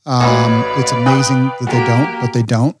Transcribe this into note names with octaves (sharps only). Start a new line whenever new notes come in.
A1 F#4 B4 D5 D#5 F5
G5 D#6 F#6
A#3 F#4 G4 A#4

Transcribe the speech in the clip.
Um, it's amazing that they don't, but they don't.